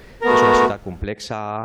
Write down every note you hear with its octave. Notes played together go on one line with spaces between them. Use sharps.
A3 B3 F#4 A#4